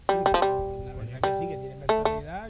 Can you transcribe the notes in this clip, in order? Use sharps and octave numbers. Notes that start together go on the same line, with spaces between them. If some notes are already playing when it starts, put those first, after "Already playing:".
G3
G3
F3
G3
G3
A3
A3